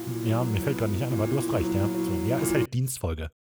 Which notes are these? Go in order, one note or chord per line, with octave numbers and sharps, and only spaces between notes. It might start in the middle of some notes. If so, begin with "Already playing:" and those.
Already playing: A#2 F#3 E4
F#3
B3
A#2 E4
F#3
F#3 E4
A#2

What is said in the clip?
Ja, mir fällt gerade nicht ein, aber du hast recht, ja. Ja, ist halt Dienstfolge.